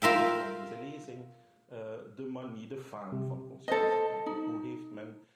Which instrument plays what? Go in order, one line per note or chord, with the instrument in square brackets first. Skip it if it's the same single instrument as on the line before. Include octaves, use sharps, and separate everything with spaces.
[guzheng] F4 A#4 E5 G5
[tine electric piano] C3
[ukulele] A4 C5 D#5
D#4